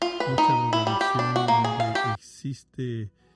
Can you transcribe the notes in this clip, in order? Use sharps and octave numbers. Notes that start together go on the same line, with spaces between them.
F4
B4
D#4
E4
G3
G4
D4
F#4
A#3
G#4
F5
G4